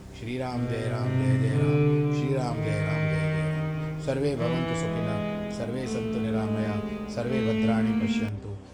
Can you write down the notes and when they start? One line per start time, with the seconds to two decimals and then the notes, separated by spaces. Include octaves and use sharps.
0.51 B2
1.00 C3
1.48 D3
2.44 D#3
4.38 E3
4.86 G#3
5.83 A3
6.31 G#3
7.28 A3
7.76 A#3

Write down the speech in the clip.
श्री राम जय राम जय जय राम, श्री राम जय राम जय जय राम। सर्वे भवन्तु सुखिनः, सर्वे संतु निरामया, सर्वे भद्राणी पश्यंतु